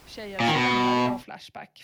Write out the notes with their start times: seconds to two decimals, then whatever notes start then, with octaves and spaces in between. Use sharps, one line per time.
0.40 A#2
0.48 D#3
0.55 B2